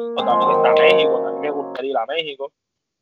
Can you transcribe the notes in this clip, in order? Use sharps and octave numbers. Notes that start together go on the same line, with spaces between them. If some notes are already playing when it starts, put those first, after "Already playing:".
Already playing: A#3
G#3 C4
F3 G#3
D#3 F#3
D#3
D#3
C#3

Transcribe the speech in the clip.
también está México, también me gustaría ir a México